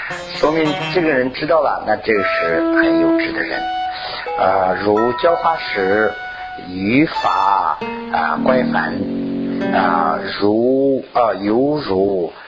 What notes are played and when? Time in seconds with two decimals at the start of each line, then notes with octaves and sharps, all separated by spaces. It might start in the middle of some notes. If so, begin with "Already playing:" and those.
0.10 F3
0.34 F3
0.65 F#3
0.80 D#3
2.15 E5
2.50 E4
3.54 F#5
4.26 B4 G#5
4.96 B5 E6 A#6
5.28 F#5
7.15 A5
7.81 A#3
8.36 D#1
8.86 F#1
9.61 G3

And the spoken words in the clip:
说明这个人知道了，那这是很有智的人。啊，如教法时语法啊乖反啊，如啊犹如。